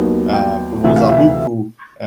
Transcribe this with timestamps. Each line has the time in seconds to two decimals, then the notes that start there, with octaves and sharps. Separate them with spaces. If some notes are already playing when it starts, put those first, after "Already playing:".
Already playing: D#2 D#3 F#3 B3
0.33 G5
0.84 D2 C3 E3 E5
0.96 F5
1.09 E5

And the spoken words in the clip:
Uh, eu vou usar lucro, uh,